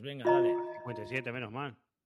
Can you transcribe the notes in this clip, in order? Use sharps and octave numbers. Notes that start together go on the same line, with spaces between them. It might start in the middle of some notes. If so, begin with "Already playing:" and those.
F4 D#5 A#5